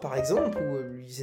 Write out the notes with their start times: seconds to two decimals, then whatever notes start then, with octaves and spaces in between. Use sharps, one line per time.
0.17 D#5
0.37 D5
0.56 C5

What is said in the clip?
par exemple, où euh, ils